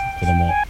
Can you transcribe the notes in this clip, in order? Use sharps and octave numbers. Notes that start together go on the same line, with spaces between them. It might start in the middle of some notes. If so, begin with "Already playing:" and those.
Already playing: G5
G#5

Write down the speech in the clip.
子供